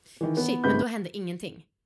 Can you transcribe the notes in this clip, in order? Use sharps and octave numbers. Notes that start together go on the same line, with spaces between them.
D#3 E3
B3
G#1 C#3 A3 B4 B5 G6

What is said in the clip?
Shit, men då hände ingenting.